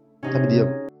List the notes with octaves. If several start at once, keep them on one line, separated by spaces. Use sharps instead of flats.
C3 C#4 D#4 G#4